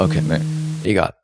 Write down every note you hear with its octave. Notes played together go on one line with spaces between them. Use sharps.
D#3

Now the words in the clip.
Okay. Nee. Egal.